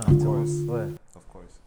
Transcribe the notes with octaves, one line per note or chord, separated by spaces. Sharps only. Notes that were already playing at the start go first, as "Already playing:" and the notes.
D3 F4